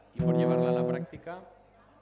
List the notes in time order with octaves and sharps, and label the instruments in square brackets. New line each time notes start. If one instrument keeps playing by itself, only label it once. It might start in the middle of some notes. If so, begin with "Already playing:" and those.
[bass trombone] B2 [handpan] E3 F3